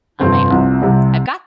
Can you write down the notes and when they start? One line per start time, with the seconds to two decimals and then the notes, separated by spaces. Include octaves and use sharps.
0.20 G1 F2 C3 F3 C4
0.50 C2 C3 F3
0.82 C2 C3 G3